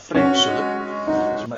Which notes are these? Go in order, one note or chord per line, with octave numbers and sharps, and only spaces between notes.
C#4 F#4
G#3
G#3
D#4 F#4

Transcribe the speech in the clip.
vreselijk. Er is maar